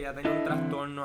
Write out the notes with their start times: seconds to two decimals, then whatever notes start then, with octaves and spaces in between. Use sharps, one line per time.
0.25 D4 E4 A4 D#5
0.49 D3 E3 C4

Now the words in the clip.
ya tenía un trastorno